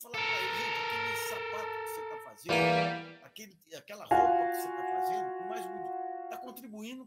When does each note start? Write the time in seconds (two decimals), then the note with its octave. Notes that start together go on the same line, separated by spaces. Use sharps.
0.14 A4 A#4
2.49 E2 G3 A#3 G#5
4.11 F4 F#4 F5 G#5